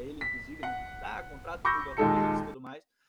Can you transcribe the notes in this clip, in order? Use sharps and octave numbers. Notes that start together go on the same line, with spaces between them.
B6
F#5
B5 C#6 D6 E6 G6 A#6
D#2 A#2 G#3 D#4 A4 C#7